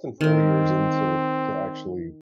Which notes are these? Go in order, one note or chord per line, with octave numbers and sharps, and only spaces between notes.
D#3 C4 A#4